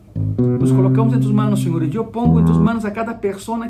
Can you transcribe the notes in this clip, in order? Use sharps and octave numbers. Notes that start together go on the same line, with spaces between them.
G#1
B2
C3
E2